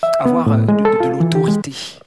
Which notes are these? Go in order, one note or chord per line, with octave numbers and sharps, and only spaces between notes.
E5
B3
A2
G#3
A4
F4
E3
G4
G#3